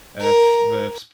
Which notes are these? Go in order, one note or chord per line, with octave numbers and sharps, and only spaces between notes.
A#4